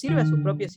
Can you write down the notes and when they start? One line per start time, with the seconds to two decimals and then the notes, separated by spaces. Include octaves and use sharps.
0.09 D#3
0.33 D3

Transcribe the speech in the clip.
sirve a sus propios